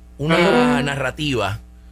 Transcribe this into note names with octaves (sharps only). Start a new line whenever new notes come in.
E3
F3
G3
B3